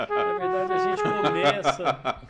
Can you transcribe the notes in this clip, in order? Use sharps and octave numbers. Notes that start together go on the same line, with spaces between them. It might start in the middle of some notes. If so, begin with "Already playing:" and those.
G#4
F#4
F#4
G#4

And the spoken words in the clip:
na verdade, a gente começa.